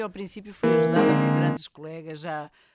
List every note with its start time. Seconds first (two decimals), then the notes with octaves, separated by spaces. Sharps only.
0.63 E3 A#3
0.96 D#3 G#3 A#3 C4
1.09 D3